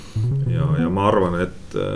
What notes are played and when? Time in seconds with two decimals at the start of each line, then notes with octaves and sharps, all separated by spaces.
0.16 A2
0.23 B2
0.31 C#3
0.46 B2
0.60 C#3
0.70 D3
0.79 B3